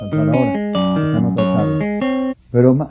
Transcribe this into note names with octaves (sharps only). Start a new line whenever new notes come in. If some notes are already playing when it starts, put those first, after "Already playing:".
Already playing: D#5
D#3
C#4
G#3
F#2 D5
D#3
F#2
F#2 C#5
D#3
G#3
C4 C#5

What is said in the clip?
a entrar ahora, quizá en otra charla. Pero